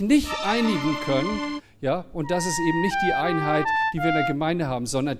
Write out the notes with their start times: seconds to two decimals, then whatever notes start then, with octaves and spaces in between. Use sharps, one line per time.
0.22 D#5 A5 A#5 D6 E6
0.58 D4 C6
2.26 A#5
2.91 G5
3.23 G4
3.65 A5
3.99 F5